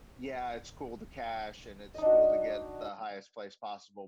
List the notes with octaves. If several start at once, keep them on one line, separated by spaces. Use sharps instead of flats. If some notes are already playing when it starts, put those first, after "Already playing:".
D4 D#4 F#4 D#5